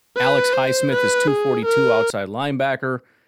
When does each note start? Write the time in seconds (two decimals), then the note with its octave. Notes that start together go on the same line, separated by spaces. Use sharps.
0.17 B4
0.53 C5
0.92 B4
1.28 G#4
1.65 A#4